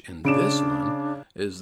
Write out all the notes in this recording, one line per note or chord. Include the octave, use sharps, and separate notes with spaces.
C#3 D4 D7 E7